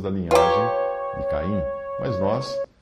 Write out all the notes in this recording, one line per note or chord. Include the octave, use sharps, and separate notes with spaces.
F4 G4 B4 C#5 G5 A#5